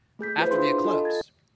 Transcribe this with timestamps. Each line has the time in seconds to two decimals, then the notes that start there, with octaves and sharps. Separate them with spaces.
0.19 A3 G#4 G6 B6
0.38 E4 F4 B4 C5
0.51 D4 F4 G#4 C6
0.84 F4 A4 D#5 G#5
1.05 G#6 A6